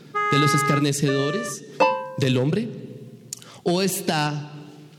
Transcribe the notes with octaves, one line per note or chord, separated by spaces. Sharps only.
G#4
D5
C5 A5 B5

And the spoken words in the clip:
de los escarnecedores, del hombre, o está